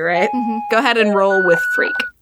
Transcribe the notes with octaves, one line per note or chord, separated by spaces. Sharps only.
G#5
D#5
F#6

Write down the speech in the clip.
right? Mm-hmm. Go ahead and roll with Freak.